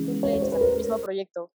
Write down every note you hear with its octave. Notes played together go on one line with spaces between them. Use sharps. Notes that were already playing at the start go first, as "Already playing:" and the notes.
Already playing: C#3 E3 G#3
C#5
C#5
C5
B4
A#4